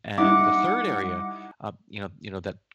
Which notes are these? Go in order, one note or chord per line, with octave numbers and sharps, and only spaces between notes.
G3 D#4 E4 F#5 D6